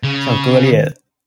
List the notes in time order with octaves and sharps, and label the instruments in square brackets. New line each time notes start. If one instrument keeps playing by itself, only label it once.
[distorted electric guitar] C#3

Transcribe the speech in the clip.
像割裂